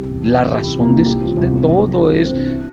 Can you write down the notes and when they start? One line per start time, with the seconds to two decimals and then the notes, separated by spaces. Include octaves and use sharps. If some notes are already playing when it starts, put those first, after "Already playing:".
Already playing: C2 G4
0.09 E2
0.26 F3
0.42 E2
0.57 C2 G4
0.73 F3
0.81 A#3
0.89 C2 D4
1.05 C2 G4
1.21 F3
1.37 C2
1.53 G1
1.69 D3
1.85 G1
2.00 C2 F4
2.13 E3 D4
2.24 C4
2.32 C2 D4
2.48 E4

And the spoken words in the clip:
la razón de ser de todo es